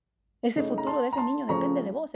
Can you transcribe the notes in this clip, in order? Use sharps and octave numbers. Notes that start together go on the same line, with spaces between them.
C#3 A3 D#4
A#5
A5 C6
A#5
A5 C6
C#3 F3 A3 C4 A#5 C#6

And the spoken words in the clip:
Ese futuro de ese niño depende de vos.